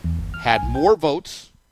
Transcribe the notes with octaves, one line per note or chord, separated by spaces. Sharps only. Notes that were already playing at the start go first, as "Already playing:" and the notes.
E2
G1
F6
G#5
B1
G5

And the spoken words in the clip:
had more votes